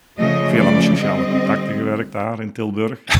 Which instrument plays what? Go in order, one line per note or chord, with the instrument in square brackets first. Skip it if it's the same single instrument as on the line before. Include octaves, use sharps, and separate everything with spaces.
[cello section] C#3 F3 A3 D#5
D5
D3 G3 C4 D#5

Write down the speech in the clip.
veel aan mijn sociale contacten gewerkt daar in Tilburg.